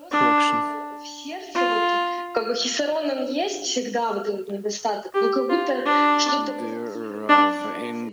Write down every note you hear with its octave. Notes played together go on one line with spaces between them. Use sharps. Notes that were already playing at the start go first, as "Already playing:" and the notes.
D4
F4
G4
F4
D4
D4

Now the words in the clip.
correction в сердце вот как бы хисароном есть всегда вот этот недостаток, но как будто что-то... In